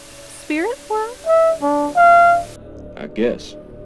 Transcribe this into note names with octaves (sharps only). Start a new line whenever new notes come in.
E5
D4
F5